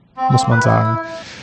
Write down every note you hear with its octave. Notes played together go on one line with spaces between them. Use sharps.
C4
C4
A#3
B4
E4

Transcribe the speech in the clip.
muss man sagen.